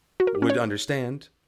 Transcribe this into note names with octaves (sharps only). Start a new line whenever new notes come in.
F#4
A#4
G4
C#4
C#5